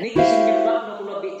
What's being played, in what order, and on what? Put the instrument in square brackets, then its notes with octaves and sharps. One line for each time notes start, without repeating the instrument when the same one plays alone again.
[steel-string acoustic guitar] E4 F#4 G4 C5 E5 F5